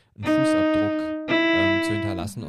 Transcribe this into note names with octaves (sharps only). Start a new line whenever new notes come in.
D#4
E4